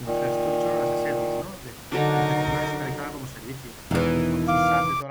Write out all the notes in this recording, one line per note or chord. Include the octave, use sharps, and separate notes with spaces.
A#2 D#3
D3 F#3 D4 D#4 A#4
E1 E2 D#3 E3
F5 D6